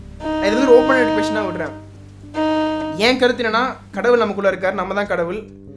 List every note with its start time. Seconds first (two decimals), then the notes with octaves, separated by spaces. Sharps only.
0.22 D#4
2.36 D#4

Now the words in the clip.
நான் இது வந்து ஒரு ஓப்பன் கொஷனாக விடுறேன். ஏன் கருத்து என்னன்னா கடவுள் நமக்குள்ளே இருக்கார் நம்ம தான் கடவுள்.